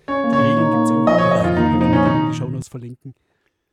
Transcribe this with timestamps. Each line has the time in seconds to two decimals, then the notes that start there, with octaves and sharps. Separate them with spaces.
0.08 C#4 C#5
0.24 A#3
0.33 C#5
0.40 A#2
0.58 D#4
0.73 A#3
0.90 A#4
1.07 F3 D#5
1.18 C#3 C#5
1.31 D#5
1.40 F2 F4
1.56 A#3 D#4
1.73 F3
1.81 D#4
1.88 A#2 C#4
2.06 D#3 D#4